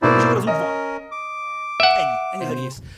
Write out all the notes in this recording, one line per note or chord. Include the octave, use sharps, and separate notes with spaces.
G#2 B2 A#3 E4 C5 D5
C#4 A#4 D#5
D6
E5 F#5 D7
C5